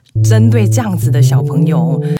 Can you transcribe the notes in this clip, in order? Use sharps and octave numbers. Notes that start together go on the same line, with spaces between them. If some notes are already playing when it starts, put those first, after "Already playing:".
A2
B2
C3
D3
E3
D3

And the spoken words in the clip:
针对这样子的小朋友